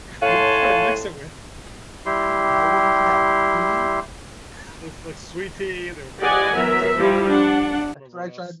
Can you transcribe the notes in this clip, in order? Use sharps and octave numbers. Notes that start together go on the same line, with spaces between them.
A2 C#5 F5 G#5 A5 C6 F#6
G3 E4 G4 C6
G4 G#4 D5 D#5 F#5 G#5
F#3 B3 A#4 E5
F3 G3 E4
D4 F#5